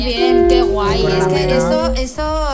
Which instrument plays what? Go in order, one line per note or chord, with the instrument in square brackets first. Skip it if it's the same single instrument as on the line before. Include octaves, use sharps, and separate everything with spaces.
[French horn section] F4 [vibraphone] G4
[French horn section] F#3 F#4
[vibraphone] A#3 C5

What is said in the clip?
bien, qué guay. Ay, Es que esto, esto